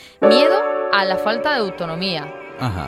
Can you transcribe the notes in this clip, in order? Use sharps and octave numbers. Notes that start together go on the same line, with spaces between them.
D4 F#4 A4 C#5 D5